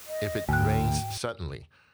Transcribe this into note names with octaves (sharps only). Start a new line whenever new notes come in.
D#5
D2 G#2 G5 F#6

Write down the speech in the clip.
if it rains suddenly。